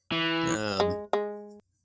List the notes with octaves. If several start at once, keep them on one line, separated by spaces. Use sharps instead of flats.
E3
G#3
G#3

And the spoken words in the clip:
Um,